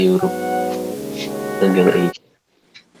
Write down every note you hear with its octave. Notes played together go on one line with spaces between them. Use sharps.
G#2 F#3 B3 C#5 F#5
D#2 C#3 G#3
C#4 F#4
B2 G#3 B3